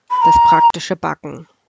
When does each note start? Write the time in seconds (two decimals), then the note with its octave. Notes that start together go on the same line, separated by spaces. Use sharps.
0.11 B5
0.21 A#5